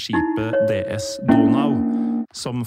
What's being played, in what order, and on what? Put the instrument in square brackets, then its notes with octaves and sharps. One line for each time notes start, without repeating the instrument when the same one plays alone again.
[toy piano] D#4 E4
C#5
[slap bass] A#3 D4 [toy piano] C#4 E4 E5